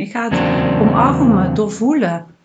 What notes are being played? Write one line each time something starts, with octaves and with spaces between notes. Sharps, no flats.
E2 C#3 F#3 A#3 C4 D4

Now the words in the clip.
Ik ga het omarmen, doorvoelen.